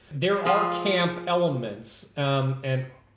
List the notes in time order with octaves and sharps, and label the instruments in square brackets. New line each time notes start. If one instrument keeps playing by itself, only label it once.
[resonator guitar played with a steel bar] F3 F4 G#4